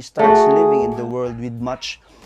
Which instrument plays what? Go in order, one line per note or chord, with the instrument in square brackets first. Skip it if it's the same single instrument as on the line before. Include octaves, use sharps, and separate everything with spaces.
[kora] A3 F#4 [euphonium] G#4